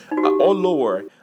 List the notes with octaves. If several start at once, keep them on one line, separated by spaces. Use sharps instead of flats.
D#4
F#4
G4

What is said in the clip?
uh, or lower,